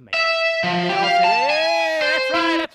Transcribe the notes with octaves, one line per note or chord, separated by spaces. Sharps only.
E5
F3
G4
F5
A5
G#5
C5
E4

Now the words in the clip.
me? And they all said, Hey, that's right, that's